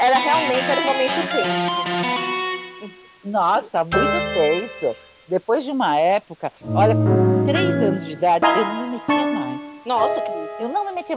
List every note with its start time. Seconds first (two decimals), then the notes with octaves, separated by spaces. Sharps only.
0.16 B3
0.34 B2
0.54 F2
0.73 E4
0.87 G#4
1.07 F#2
1.31 F5
1.44 F3
1.68 C6
1.86 F3
2.03 B3
2.16 F#4
3.92 D#2 G#3 G4 A4 C5 D5 E6 G6
6.63 A2 D#4
7.06 G#2 C#3 F#3
7.55 E3 C#4 F6 G#6 B6
8.42 E4 D#5 F5 G#5 A#5 C6
9.09 D4 A5 C#6
9.97 G#4 D#5 E5 G#5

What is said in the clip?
era realmente era um momento tenso. Nossa, muito tenso. Depois de uma época, olha, com três anos de idade, eu não me metia mais. Nossa, que... eu não me metia